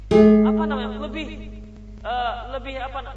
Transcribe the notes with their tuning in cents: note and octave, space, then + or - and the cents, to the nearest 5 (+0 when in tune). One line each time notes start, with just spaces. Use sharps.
G#3 +45 G#4 -40